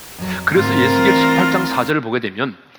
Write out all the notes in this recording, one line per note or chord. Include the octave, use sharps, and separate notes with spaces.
F2 F#3
G#2 D3 A3 C4 F4 A#4
E3 A3 D4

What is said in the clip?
그래서 예수겔 18장 4절을 보게 되면